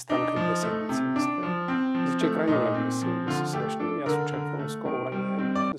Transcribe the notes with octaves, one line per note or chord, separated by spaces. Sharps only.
D4 D#4
F3
A3
C3
D4
F3
C4
F3
A3
A#2 D#4
C4
F3
D3 F4
A3 G4
D4 A4
D3 A#4
D3
A3
D#3
G3
C4
D5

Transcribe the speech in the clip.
станаха две седмици, мисля. Мисля, че е крайно време да се, да се срещнем и аз очаквам скоро време да